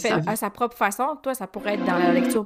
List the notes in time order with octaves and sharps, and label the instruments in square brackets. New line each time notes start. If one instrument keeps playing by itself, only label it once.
[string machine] B3 C#4 E4 F4 C5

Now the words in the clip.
fait ça- à sa propre façon. Toi, ça pourrait être dans la lecture,